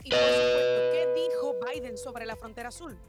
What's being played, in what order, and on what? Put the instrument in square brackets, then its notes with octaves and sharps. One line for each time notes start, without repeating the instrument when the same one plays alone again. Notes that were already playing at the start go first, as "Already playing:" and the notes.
[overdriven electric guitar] B4 D#5